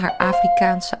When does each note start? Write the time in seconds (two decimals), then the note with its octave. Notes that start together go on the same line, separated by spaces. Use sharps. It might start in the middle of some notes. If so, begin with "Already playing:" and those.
0.09 F#5
0.21 C5
0.33 F5